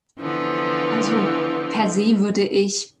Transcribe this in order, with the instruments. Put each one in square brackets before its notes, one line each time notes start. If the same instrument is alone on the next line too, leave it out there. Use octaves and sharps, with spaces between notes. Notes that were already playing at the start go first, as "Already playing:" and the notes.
[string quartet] D3 E3 F3 B3